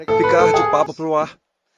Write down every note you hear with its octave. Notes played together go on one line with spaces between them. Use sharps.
A4
B4
A4
G#4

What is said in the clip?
Ficar de papo pro ar.